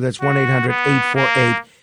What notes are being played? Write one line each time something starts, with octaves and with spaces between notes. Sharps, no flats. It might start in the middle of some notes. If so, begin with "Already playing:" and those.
F#4
B3
A#3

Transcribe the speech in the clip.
That's 1 800 848